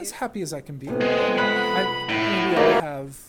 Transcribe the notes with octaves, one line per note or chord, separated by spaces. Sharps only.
F2 C3 B3
G#3
F#5 B5
A2 E4
A3 A#3 D#4 F#4 G#4 A#4 C#5 B5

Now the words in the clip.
As happy as I can be. Yeah. Yeah. I, I mean, we all have